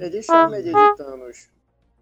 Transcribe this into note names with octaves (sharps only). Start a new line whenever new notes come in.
E4
G#4